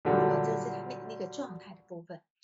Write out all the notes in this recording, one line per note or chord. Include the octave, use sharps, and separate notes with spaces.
A#2 D3 F#3 G3